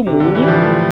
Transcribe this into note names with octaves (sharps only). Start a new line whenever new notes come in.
C3
D3
E3
G3
F3
A3